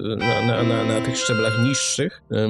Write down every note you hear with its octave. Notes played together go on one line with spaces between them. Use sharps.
G5 B5
C4 E4
C5 F6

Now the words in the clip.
na, na, na, tych szczeblach niższych